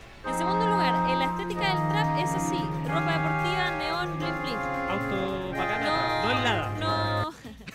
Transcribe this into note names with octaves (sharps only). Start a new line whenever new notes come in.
F3 C4 D#4 G#4 C5
D#3 A#3 D#4 G#4 D#5
C#3
F3
D#3
D#3 G4 C#5 F5 G#5
D#3
F3
C4 F4 G#4 C#5 F5
C#3
A#2
F4 G#4 D#5 G5
G#2
G2
G#2 G#3 C#4 F4 C5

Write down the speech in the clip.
En segundo lugar, la estética del trap es así: ropa deportiva, neón, blin blin. Auto bacana atrás. No es nada. No,